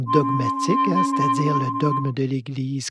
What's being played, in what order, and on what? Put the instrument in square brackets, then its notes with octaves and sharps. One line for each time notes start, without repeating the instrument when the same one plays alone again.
[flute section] C#4 C6